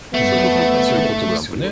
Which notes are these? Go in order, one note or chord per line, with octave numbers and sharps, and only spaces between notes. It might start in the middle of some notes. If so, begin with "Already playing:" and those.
A3 B3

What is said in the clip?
そういうことうんうんうんそういうことですよね。